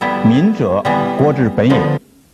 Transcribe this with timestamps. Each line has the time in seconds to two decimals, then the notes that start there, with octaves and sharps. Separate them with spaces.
0.01 G3 B3 E4 A4
0.85 E3 G3 B3
1.70 D3 F3 B3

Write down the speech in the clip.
民者国之本也，